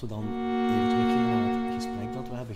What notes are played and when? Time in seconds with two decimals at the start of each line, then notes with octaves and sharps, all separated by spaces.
0.20 A#3 F#4